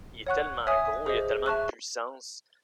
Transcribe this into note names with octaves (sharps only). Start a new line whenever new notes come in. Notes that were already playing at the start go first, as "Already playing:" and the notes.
C#5 F#5 C#6 F#6
C#5 E5 G#5 D#6
G#4 C5 D#5
E5 A5 C#6 F#6